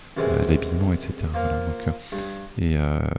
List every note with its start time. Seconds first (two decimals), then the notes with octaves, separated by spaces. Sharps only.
0.17 F#2 C3 E3 G#3
1.34 F3 A#3 A#4
2.12 G2